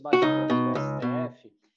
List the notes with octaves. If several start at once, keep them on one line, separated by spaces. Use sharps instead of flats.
F#4
C#2 D#4
B2
C#2
B2